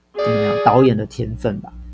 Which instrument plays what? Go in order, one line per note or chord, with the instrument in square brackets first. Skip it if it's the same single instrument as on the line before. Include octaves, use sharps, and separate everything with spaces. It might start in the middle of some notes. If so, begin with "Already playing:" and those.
[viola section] G#4 [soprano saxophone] D5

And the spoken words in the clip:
怎么样导演的天分吧，